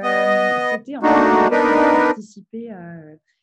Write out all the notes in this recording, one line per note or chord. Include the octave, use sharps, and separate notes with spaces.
B3 D#5
A3 A#3 D4 D#4 F#4
B3 D4 D#4 A#4 B4